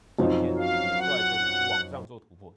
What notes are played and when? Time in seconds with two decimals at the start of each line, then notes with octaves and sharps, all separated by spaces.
0.19 F#2 F3 C4 D#4
0.58 F5
0.98 F#5